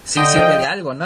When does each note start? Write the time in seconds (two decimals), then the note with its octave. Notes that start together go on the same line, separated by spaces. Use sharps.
0.17 D3 D#5 G5
0.36 F3 D#5 G5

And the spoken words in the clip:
sí, sirve de algo, ¿no?